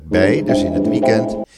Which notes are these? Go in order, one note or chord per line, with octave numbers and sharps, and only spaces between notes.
G#2
G2 E3
G2 G#3 C4 E4
G2 E3
A2
G#2
G#3 C4 E4
A2